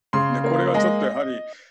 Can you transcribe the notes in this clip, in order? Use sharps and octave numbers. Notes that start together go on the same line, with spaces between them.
C#3 C6
A#3
G#3 D#5